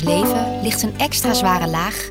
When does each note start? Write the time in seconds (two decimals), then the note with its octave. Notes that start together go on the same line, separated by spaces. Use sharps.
0.07 D4
0.23 B3
1.24 B3